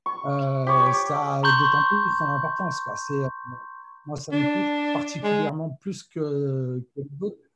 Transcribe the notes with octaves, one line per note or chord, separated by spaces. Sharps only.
C#6
G4 C#5
D6
A#5 C6 C#6 G6
D4
G#3